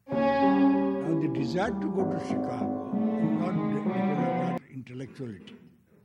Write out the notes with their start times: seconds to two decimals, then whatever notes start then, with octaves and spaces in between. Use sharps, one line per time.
0.11 D#2 C#4
0.42 G3
0.73 G3
1.05 E3
1.36 D#2
1.67 G3
1.99 G#1
2.29 G#1
2.61 G#1
2.92 G#2 A3
3.23 D#3
3.39 G#3
3.55 D#3
3.86 F#3 G3
4.17 F3 B3